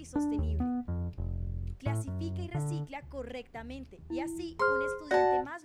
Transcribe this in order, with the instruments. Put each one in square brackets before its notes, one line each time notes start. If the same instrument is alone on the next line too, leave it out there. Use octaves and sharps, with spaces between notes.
[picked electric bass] D4
D#2
B3
F2
F1
A2
F#2
D3
[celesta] E4
[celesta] G#4 C5 F6 [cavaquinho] C6
[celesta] F#4 D5 A#6 [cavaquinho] F#5 A5